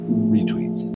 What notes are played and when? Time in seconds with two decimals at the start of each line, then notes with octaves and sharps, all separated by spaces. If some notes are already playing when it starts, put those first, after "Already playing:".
Already playing: A#1 F3
0.08 A2
0.32 F3